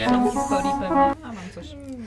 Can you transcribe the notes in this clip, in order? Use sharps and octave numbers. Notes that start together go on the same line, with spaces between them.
B3
C#4
C#4
C#4
E4
C#4